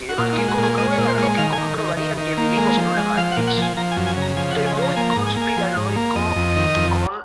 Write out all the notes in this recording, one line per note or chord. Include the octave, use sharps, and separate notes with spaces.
F#4
A#2 F4
D#4
G#3
F#4
A#2
G#4
G#3 D#5
C#5
A#2
C5
G#3
C#5
D#3 F5
G#5
D#3
D#3
D#3
D#3
A#3
G#3
F3
G#3
F3 F5
F#5
A#2
F#5
F3 G#5
F3 A#5
G#5
F#2
G#5
C#3 A#5
F3 G#5
F#5
C#3
G#5
F3 A#5
A#3 G#5
A#5
G#2
G#5
A#3
G#5
F3
G#2
A#3
F2 D#5
F2
D#3
F2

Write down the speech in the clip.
y demás que comprueban o que comprobarían que vivimos en una Matrix. Estoy muy conspiranoico con